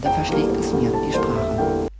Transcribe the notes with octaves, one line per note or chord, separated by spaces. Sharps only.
E1 G5
E2 D3 G3 A#3
E1
E2 D3 G3 A#3
E1 A5
E2 D3 G3 A#3 C5
E1 E5
E2 D3 G3 A#3 G5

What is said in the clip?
Da verschlägt es mir die Sprache.